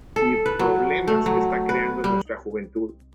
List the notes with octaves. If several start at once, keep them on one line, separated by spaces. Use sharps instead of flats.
A4
B4
F#3
A3
F#3
B4
G3